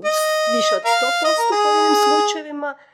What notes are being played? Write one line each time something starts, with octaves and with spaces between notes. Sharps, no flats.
D#5
A#4 F5
D#5
A#4
G#4